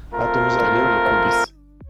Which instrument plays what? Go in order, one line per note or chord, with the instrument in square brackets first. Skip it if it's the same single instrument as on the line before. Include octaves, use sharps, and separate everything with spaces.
[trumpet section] A3 C4 F4 A#4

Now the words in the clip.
atomizador. Eu lembro do Cubis.